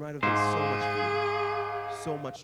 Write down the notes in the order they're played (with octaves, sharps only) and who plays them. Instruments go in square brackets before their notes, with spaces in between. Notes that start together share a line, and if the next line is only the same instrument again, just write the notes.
[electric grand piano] G#2 [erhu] G#4 [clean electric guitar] C5 [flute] F5